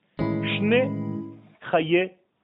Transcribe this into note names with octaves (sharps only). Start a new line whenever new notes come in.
A2 D#3 E3 G#3 C#4 E4 B5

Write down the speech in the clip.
Shne chaye